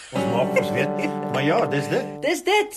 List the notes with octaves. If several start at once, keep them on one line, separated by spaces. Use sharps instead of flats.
D3 F#3 G3 C#4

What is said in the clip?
ons maak of ons weet. Maar ja, dis dit. Dis dit.